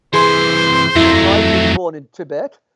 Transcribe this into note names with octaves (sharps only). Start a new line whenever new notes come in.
C3 E3 G#4 C5 C6
F2 F#3 A3 E4